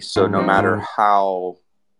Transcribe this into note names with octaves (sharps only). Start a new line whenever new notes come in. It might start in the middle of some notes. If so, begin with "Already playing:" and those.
G#2 F4
F3 C4 D#4
G#2 F4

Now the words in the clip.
So no matter how